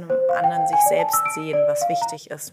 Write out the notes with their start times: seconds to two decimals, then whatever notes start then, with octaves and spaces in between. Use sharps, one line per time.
0.10 C5
0.29 F5
0.44 G5
0.73 G#5
0.86 D5
0.99 A5
1.13 E6
1.26 D7
1.53 D5
1.82 F5
2.02 A#5